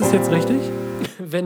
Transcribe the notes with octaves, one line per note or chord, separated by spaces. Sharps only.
A#2 G3 C4 C5
B4